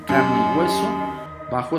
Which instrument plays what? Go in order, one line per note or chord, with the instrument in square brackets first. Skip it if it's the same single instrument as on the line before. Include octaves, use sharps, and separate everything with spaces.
[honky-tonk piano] F#2 C3